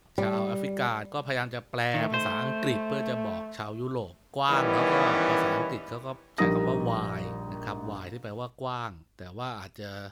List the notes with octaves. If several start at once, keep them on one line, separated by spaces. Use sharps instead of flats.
G3
D#3 A3
C5
D#3 E3 G3 B3 C#4
A#1 G3 D#4 A#4 D#6 A#6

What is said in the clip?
ชาวแอฟริกาก็พยายามจะแปล ภาษาอังกฤษเพื่อจะบอกชาวยุโรปกว้างเขาก็ภาษาอังกฤษเขาก็ใช้คำว่า wide นะครับ wide ที่แปลว่ากว้าง แต่ว่าอาจจะ